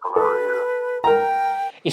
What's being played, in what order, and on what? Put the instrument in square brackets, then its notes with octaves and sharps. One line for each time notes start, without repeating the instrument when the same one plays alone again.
[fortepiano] A4 [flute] B4
[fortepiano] A#4 A#5 [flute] G5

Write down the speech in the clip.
for that reason. You're